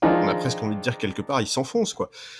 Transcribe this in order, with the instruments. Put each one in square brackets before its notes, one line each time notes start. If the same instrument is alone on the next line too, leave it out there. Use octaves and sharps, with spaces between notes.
[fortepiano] D#3 F3 G#3 D4 D#4 F4